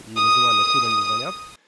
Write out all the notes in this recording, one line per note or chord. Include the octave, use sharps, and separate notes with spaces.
D#6